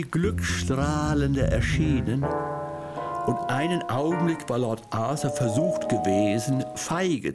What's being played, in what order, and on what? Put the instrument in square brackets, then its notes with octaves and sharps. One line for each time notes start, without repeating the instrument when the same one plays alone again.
[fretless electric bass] F2
F2
E2
C#2
G#1 D#2
D#2 C3
[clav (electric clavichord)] E2 D3 E3
[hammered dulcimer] F4 B4 F5
[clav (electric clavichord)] D3 D4 A#4
[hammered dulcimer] G#4
A2 D3
A#2 D#4 D#5 G#5
G#3 B4 D#5 F#5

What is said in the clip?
glückstrahlender erschienen, und einen Augenblick war Lord Arthur versucht gewesen, feige